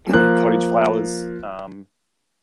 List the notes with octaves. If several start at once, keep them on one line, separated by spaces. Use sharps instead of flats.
F3 A#3 F#6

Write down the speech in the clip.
cottage flowers um,